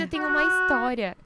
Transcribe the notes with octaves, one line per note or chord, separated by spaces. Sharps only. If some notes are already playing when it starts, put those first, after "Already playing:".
F#4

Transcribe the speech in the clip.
eu tenho uma história.